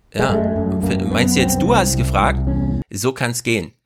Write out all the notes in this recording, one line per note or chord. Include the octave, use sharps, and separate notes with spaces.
G#3
F#2 A3
F#2
F#2 A#3
F#2 B3
C2 C4
C2
C2
C2
E2 C#4